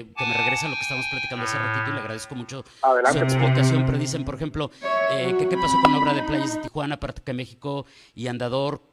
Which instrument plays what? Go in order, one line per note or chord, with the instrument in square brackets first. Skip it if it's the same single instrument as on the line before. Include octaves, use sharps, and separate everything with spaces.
[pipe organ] F#5 G#5 A5 D6
G5 G#5
A2
[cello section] C3
[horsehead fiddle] C#5 E5
F#3 F#4
C4 B5
D#4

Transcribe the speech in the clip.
que, me regresa a lo que estábamos platicando hace ratito y le agradezco mucho su explicación, pero dicen, por ejemplo, eh, que qué pasó con la obra de playas de Tijuana, Parque México y Andador,